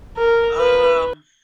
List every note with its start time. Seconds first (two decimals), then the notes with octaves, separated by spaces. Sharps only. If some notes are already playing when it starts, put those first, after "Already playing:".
0.17 A#4
0.58 B4